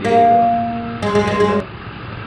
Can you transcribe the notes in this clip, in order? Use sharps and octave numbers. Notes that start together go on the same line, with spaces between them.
A#3
G#3
G#3
G#3
G#3